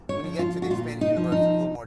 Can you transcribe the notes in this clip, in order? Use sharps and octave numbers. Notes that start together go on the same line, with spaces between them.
C#5
F3
F4
F#4
A#2 F4
D#4
F3
D#4